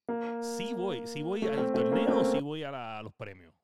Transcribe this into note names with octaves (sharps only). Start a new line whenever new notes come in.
A#3
A3
A3 C4
A3 C4
A#3 C#4
A3 C4